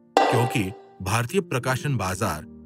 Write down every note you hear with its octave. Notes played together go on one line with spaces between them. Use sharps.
G4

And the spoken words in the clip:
क्योंकि भारतीय प्रकाशन बाज़ार